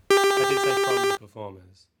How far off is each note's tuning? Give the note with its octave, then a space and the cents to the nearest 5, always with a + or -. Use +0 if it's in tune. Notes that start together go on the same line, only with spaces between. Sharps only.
G4 +15